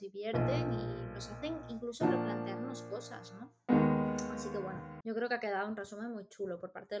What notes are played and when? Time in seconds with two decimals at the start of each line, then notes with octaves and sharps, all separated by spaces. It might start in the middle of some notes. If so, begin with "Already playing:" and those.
0.33 B1 A#2 F3
2.01 A#2 F3 A#3 D4 F#4
3.69 D#2 D#3 G#3 B3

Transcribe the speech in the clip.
divierten y nos hacen incluso replantearnos cosas, ¿no? Así que bueno, yo creo que ha quedado un resumen muy chulo por parte de